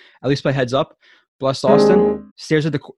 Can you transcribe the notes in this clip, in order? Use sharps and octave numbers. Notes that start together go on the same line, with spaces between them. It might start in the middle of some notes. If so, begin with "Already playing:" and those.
D#2 G#3 C4 D4 G#4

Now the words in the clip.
At least play heads up. Bless Austin stares at the.